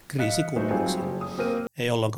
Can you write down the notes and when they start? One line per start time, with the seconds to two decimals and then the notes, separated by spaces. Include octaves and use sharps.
0.19 D#5 F5 F#6 B6 C#7
0.56 G#3 A3 D#4 F#4 C5
0.71 F#3 G3 C4 F4 G#4 A4
0.99 F#1
1.21 D#6
1.38 A#3 C4 A#4 D#7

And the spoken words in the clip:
kriisikunnaksi, jolloin